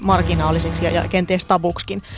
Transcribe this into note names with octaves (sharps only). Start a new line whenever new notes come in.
D2 G2 E3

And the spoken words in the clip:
marginaaliseksi ja, ja kenties tabuksikin.